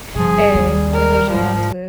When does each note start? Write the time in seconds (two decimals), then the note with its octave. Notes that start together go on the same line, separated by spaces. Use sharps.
0.16 G1 C#3 F3 G#4
0.54 D#2 G3 D4
0.93 A#4
1.31 G#2 F3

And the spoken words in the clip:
é, o Jorge Amado,